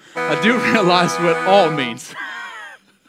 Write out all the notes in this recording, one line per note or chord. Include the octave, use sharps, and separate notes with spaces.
E3 B3